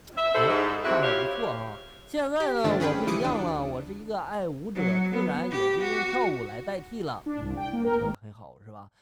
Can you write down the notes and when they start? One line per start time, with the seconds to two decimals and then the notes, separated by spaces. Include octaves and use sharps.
0.17 E5
0.34 G3 E4 A4 C5
0.48 G#2
0.84 C3 C4 E4 F#4
1.03 F4 G4 C#5 F5
2.40 G4
2.64 G1 D#3 F3 A3 D4 A5
2.80 C#4 G#4 B4 G5
3.07 C3 E3 F3 D6 D#6 C#7
3.25 D2 D4
4.75 F#3
5.15 B3
5.52 G4
5.82 F#4
7.26 D4
7.41 C2
7.57 G5
7.73 A#3
7.84 A#4
8.00 G#1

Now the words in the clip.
哎，看海不错哈。现在呢，我不一样了，我是一个爱舞者，自然也就用跳舞来代替了。嗯，这个很好，是吧？